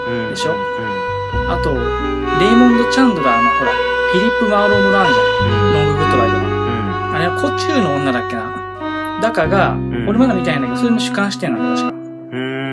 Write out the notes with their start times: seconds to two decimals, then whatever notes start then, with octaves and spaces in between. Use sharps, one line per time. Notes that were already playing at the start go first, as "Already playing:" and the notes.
Already playing: B4
0.39 B4
0.86 B4
1.32 B4
1.79 G#4
2.25 F#4
2.73 B4
3.19 C#5
3.65 B4
4.59 B4
5.05 B4
5.52 G#4
5.98 F#4
6.45 G#4
6.91 F#4
8.78 D#4
10.17 B3
10.64 B3
11.57 B3